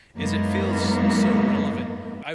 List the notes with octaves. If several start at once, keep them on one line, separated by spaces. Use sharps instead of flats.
F#2 A2 G#3 A#3 B3 D#4